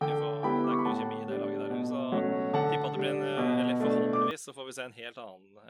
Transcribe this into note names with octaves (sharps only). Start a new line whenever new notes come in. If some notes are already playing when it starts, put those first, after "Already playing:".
D3 G5
G3 B3 E4 G5 B5
D6
C#6
B5
A2 F#5 A5
G3 D4
B2
F#3 A3 C#4
D3 F#5 A5
G3 D4
B2
A3 D4
D6